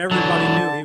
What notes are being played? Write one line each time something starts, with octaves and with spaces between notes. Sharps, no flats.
D3 E3 F#3 A5